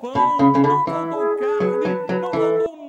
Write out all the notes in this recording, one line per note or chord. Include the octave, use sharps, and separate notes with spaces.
B2 B5
C#3 B5
C#3
D3 B5
E3 E4
G#4
G#4
F#3 B4
F#3 A5
F#3 B4
E3 A4